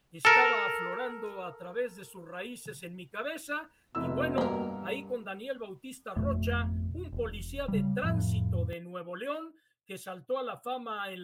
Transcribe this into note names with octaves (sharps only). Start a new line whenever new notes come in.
A4 A#4
F1 B2 E4 E6
G2 A#3 A#4
G#1 F2 B2 A3
E1
C#3 G3
F2 A2 F3